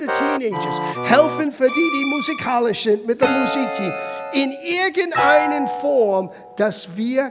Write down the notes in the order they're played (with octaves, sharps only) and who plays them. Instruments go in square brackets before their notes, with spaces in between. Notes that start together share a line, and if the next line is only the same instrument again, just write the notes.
[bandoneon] G4 A#4 C5 C#5 D#5 F#5
D3 F3 B5
B2 D6
[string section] D6
[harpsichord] C#4 F#5 [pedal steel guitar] A4 D#5 F5
[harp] B4 F#5 G#5 A#5 E6 A#6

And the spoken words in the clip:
den Teenagers, helfen für die, die musikalisch sind, mit dem Musikteam. In irgendeiner Form, dass wir